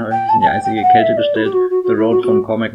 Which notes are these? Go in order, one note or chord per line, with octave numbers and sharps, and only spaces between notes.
G5
A5
A5
G5
G5
G5
F#5
E5
D5
E4
G4
F#4
F#4
F#4
E4
F#4
F#4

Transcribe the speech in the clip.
habe ich mich in die eisige Kälte gestellt, The Road von Cormac